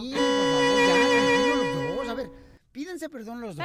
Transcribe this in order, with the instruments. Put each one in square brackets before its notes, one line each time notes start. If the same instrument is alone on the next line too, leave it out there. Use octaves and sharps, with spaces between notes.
[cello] C#4 B4